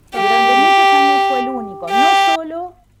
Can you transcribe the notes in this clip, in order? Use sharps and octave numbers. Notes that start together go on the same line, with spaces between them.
G4
G4